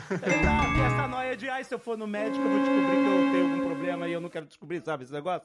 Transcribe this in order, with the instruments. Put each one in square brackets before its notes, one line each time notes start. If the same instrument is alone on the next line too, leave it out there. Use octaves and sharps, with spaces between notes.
[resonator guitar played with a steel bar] D#3 E3 D4 [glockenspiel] C7 E7
[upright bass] D2 [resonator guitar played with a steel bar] F#4
[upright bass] E2 [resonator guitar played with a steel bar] D3 C#4 [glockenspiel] D6 C#7
[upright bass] B2 [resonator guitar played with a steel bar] G#3 C#4 D#4
[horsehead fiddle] C#4 C5